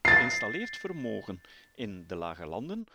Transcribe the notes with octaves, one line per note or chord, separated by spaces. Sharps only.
A6 C7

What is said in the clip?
geïnstalleerd vermogen in de lage landen